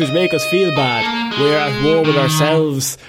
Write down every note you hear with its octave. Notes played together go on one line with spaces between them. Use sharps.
D#5
A4
A#3
G#3
D#3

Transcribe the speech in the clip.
which make us feel bad. We're at war with ourselves.